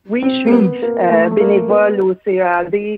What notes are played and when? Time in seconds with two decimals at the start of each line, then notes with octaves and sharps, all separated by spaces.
0.22 C4
0.47 A#3
0.52 B3
0.82 A#3
1.11 A3
1.31 A3
1.40 A#3
1.70 B3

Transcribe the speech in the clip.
Oui, je suis hmm. euh, bénévole au CEAD,